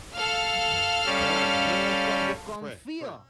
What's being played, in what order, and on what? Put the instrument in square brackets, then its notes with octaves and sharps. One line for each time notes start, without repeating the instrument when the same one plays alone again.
[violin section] A4 F5 F6
[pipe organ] G3 C#4